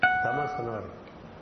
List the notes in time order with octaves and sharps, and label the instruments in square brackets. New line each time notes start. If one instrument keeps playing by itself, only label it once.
[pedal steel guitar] F#5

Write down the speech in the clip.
తమస్సు ఉన్నవాడికి